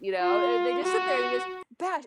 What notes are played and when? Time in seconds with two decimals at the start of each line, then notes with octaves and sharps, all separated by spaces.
0.20 F4
0.83 F#4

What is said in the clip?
You know, Uh, they just sit there and just bash.